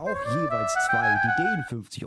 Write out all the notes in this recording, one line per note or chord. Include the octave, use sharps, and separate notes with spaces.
C5
C#5
D5
E5
F#5
G5
G#5
G5
F#5
F#5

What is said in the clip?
auch jeweils zwei, die denen 50